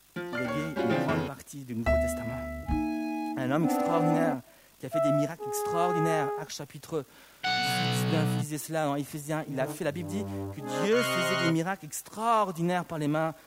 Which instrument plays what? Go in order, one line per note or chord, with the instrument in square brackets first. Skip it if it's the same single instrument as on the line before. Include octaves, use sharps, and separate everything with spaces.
[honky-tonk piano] F3
D5 F6 C7
D#2 C#5
G3 C#4 F4 F#4
C#3 E3 F3 C4 D4 F4
F2 C#3 B3
[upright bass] D2 B3 [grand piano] E5
[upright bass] A#3 D#4 [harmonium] G#5
[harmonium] B3 C4 D4
[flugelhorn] E5
G#4
[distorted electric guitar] B1 F#5
[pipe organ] D3 D#3
G2
G#3 C4 D4 G#4
C3 D#5 C6 C#6 F6 F#6